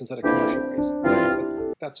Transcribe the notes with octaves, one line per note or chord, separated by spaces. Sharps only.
F2 E3 A#3 D4 E4 G4
C4
D4
G2 F3 C4 E4 F4
G4
A4